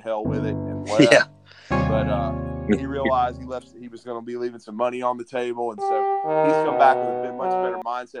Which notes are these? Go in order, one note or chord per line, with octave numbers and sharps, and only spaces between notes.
G1
D#2 C3 G3 F4 C#5 G#5
G4
D#3
B2
F#3